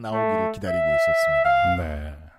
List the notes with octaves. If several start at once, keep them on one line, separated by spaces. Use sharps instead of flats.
A3
E5
F5